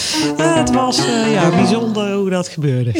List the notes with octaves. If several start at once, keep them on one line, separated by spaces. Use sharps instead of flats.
D#4
D3 D4
D#3 D#4
B2 B3
B2 B3
C#3 C#4
D3 D4
E4
F3 F4
A#3
B2 B3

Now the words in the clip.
eh, het was eh, ja, bijzonder hoe dat gebeurde.